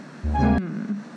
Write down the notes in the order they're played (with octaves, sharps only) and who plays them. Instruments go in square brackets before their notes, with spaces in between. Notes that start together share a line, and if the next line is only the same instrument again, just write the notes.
[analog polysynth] D2
G#5
C3 G3 A#3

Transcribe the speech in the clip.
嗯，